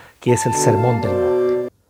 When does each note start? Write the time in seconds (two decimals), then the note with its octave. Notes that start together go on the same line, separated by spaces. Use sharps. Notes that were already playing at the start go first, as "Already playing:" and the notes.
0.28 A5
0.49 B2 D3
0.76 A#3 F5
1.02 B2 C5 D5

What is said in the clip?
que es el Sermón del Monte.